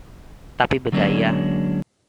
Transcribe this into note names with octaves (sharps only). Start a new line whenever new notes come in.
D3 F#3 G#3 A#3 C#4 D4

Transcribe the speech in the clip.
tapi berdaya.